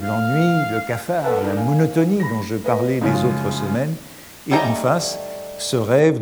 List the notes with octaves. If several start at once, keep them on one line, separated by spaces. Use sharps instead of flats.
F5
A4 B4 F#5 A5
D4 D#4 A#4
F5 G#5
B5 A#6
B4 D#5
F#2 C#3 F3 G#3 C#4 F4
G3 A3 D#4 G5 A#5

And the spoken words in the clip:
l'ennui, le cafard, la monotonie dont je parlais les autres semaines, et en face, ce rêve